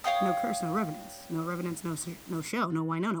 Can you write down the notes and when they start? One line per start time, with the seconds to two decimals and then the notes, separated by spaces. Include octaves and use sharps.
0.04 C#5 F5 G5 D#6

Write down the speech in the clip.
No curse, no revenants. No revenants, no, show. no show, no Wynonna.